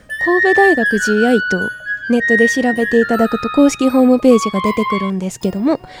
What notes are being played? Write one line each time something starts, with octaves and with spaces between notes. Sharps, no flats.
A6
A#6
A6
A#6
A6
G#6
G6
F#6
F6
F#6
G#6
G6
A#6
G#6
A6
F6
E6
D#6
C#6
C#6
C6
B5
C6
C#6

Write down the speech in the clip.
神戸大学 GI と ネットで調べていただくと公式ホームページが出てくるんですけども